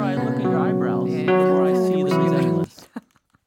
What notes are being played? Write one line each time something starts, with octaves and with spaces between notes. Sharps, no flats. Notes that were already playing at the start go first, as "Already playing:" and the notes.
Already playing: C#3 A#3 C#4
B2 B3
F#3 F#4
F#3 F#4
E3 E4